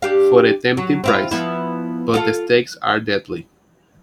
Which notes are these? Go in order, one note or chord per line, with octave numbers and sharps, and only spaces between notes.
D4 G4 F5
F#3
C4 E4 F4
F3 B3 E4
F4 A4 F5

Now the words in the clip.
for a tempting price, but the stakes are deadly.